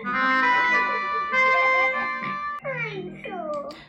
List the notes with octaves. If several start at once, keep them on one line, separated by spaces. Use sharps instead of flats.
B3
C4
B4
D5
C5
D5